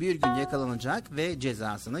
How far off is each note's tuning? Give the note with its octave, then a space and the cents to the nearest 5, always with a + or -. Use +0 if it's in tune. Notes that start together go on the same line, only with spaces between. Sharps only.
F#4 -15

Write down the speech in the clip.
bir gün yakalanacak ve cezasını